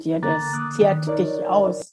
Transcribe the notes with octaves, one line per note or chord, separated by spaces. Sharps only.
D3 A#3 A#5 D6 F#6 A6
D6 D#6 F#6
D#3
D#4 A#4 C#5 D5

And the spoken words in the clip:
dir, das zehrt dich aus,